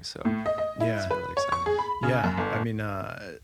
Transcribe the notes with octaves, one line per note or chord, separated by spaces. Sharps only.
A2
D#5
D#5
E4
B4
C#5
C#6
G#4
B5
C#3
F#2
G1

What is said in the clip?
So yeah, it's been really exciting. Yeah, I mean, uh,